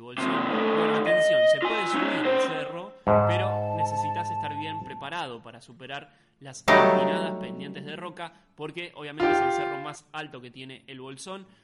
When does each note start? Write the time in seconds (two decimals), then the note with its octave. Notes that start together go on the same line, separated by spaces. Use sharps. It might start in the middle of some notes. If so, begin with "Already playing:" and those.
0.18 D#2 C3
0.50 D#3 A3
1.07 D#5
1.62 F4 G#5
1.94 C#4 D#4
2.25 C#4 C5
3.07 G#2 A5
6.68 F#3 G3 A3 D4 D#4 G4
9.20 F4 G4